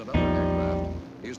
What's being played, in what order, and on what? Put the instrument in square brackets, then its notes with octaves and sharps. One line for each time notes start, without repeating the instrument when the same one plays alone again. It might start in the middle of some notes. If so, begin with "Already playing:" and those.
[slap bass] A#1 E2 B3 [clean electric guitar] F3 D#4 [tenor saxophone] G3